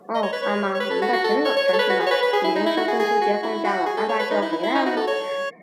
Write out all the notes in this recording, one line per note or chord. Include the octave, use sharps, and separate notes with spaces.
D#5
C#5
B4
C#5
C#5
B4
A4
F#4
F#4
A4
C#5
C#5
C#5
A4
B4
F#4
G#4
C#5
B4
B4
G#4
E4
D#4
E4
F#4
G#4
G#4
F#4
E4
F#4
G#4
A4
C#5
B4
D#4
E4
E4
E4
D#4
F#4
A4
C#5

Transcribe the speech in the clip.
哦，阿妈，我们到田埂上去吧。你不是说中秋节放假了，阿爸就要回来了吗？